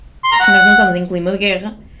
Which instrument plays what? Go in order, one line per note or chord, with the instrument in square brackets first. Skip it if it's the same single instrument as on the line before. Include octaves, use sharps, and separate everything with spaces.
[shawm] C6
A#5
F#5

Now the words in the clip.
nós não estamos em clima de guerra,